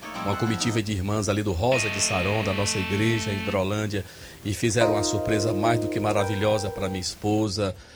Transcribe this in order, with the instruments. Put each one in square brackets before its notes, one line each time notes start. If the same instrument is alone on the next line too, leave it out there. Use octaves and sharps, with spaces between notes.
[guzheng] A3 A#3 D#4 A4 C#5
A2 F3 G3 A3 C4 E4
C5 F#5
F3 E4
D#4
[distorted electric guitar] A3 D#5
[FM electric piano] D#4 F4 A#4 C5 D#5
A#4 B4 G5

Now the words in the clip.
Uma comitiva de irmãs ali do Rosa de Saron, da nossa igreja em Hidrolândia, e fizeram uma surpresa mais do que maravilhosa para minha esposa,